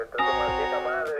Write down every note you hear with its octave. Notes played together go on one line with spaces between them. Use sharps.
C4 F#4 C#5 G#5 A#5 D#6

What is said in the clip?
entre tu maldita madre